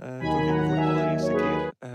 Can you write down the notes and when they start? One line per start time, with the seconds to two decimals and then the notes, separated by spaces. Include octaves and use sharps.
0.20 D#2 D#3 F#3 G#5 B5
0.49 F#5 A#5
0.69 A#5
0.77 E5 G#5
1.23 C#5
1.34 G#4 B4